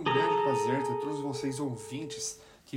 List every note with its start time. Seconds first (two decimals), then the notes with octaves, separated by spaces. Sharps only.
0.06 G#4 A4 A#5